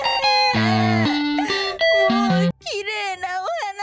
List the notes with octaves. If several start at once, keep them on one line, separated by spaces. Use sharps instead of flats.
A#5
G#5
A2
D4
G4
E5
A#3
F3